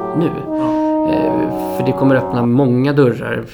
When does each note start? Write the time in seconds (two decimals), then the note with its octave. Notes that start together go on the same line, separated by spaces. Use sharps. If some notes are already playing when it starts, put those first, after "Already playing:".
Already playing: A2 F#3 G4
0.46 D#4
1.08 F#2 F#3